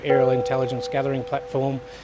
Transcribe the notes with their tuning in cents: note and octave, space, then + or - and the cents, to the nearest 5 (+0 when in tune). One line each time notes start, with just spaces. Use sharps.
B4 +0 G5 -15